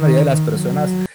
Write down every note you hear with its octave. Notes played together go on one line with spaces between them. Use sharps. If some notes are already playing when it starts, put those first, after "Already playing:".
Already playing: D#3
F#3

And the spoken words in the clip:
mayoría de las personas